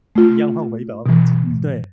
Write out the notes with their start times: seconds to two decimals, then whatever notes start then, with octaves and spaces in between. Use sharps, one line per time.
0.16 A3 F4
1.06 B2 E3